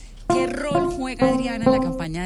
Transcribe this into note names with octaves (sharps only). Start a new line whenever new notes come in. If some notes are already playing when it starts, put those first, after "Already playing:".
F4
F4
C4
C4